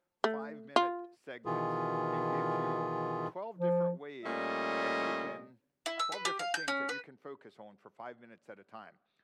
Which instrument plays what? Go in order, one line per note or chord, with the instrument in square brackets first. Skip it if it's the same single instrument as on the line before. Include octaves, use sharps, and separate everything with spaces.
[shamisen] A3
F4
[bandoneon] B2 D#3 E3 F4 G#4
[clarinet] F3
[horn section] A#2 G3 A3 C#4 D#5
[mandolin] E4
E6
B4
G4
F5
G6
C#4
B4